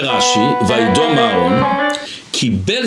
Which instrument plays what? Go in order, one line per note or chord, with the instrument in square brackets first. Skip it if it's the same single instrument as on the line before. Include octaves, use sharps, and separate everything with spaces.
[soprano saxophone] B3
A3
A#3
B3
A#3
A#3
B3
C4
C#4
D4